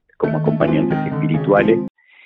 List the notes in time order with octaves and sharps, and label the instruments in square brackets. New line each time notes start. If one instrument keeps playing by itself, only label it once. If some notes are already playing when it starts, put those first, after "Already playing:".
[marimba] D#3 [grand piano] A3
[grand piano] A3
E3
[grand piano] F3 [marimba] G#3 C4
[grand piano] D#3
[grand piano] D3 [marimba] D#3
[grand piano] C#3
[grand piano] F3 [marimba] G#3 C4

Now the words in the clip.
como acompañantes espirituales